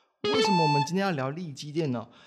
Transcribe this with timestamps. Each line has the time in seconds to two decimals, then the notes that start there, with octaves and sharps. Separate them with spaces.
0.25 G#4
0.35 A4
0.45 A5